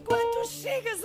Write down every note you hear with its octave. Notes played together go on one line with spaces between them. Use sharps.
A#4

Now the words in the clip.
quando tu chegas